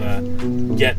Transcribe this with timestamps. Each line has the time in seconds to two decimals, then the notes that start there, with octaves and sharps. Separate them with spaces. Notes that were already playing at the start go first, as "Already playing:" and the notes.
Already playing: B3
0.15 B3
0.42 B2
0.70 A2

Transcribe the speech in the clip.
uh, get